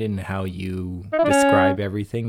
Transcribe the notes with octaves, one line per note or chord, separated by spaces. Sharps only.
D#4
E4
D4
C#4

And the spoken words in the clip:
in how you describe everything.